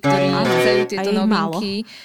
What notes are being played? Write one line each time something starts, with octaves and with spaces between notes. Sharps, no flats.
C#3
B2